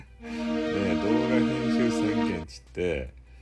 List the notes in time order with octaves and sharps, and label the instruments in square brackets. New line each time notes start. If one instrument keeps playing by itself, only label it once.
[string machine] A#3 D#4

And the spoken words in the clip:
ねえ、動画編集宣言ちって、